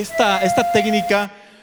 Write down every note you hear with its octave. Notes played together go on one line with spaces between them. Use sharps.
E5
F5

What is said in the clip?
esta, esta técnica